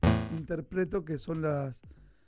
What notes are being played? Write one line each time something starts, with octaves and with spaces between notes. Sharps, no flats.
E2 A2